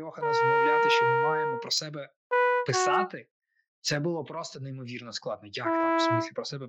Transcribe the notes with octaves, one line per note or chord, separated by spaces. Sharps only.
A#4
B4
F#4
E4